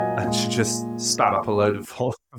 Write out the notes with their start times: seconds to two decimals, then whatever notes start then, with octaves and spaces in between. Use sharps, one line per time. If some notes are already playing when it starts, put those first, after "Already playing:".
Already playing: A#2 F#3 A#3 D#5 F#5 G#5
0.24 A#2 G#3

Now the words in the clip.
and she just spat up a load of vol-